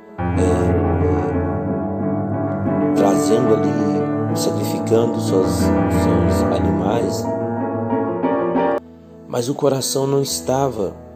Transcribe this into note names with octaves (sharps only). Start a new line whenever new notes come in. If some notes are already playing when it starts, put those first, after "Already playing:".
F2
D3 A3 C#4
F2
D3 A3 C#4
F2
D3 A3 C#4
F2
D3 A3 C#4
G2
D3 G3 C#4 E4
G2
D3 G3 C#4 E4
G2
D3 G3 C#4 E4
G2
D3 G3 C#4 E4
D3
A3 D4
D3
A3 D4
D3
A3 D4
D3
A3 D4
A2
E3 A#3 D4
A2
E3 A#3 D4
A2
E3 A#3 D4
A2
E3 A#3 D4
F2
E3 G3 A#3 D4
F2
E3 G3 A#3 D4
F2
E3 G3 A#3 D4
F2
E3 G3 A#3 D4
A#2
A3 C#4 E4 A#4
A#2
A3 C#4 E4 A#4
A#2
A3 C#4 E4 A#4
A#2
A3 C#4 E4 A#4
F3
C#4 G4 A#4 D5
F3
C#4 G4 A#4 D5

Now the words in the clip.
é, trazendo ali, sacrificando suas, seus animais, mas o coração não estava